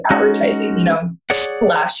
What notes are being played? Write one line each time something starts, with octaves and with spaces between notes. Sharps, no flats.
G#3 C#4 D#4 F#4
G#4 C#5 D5 F#5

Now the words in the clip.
advertising. You know, last